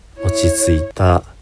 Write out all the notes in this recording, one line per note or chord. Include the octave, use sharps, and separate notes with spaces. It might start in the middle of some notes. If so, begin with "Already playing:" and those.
E4 C#5